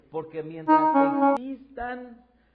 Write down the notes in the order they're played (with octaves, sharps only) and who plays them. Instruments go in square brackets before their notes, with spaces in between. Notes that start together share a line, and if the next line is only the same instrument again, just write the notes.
[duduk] D#4
C#4
C#4